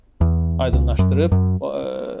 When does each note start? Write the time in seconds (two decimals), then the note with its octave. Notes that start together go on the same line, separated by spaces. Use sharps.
0.21 E2
0.73 C#2
0.99 F#2
1.32 F#2